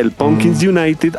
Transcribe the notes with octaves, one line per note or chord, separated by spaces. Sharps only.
A2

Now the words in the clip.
el Pumpkins United